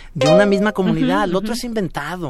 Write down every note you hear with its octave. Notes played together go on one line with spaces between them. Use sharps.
C4 D#5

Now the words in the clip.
de una misma comunidad, el otro es inventado.